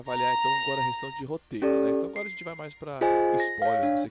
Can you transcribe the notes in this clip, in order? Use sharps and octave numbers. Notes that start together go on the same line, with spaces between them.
A#5
C#4 G4 A4 D5
C7
F4 G#4 C5 D#5 G#5
A#6
C#5 F5
D4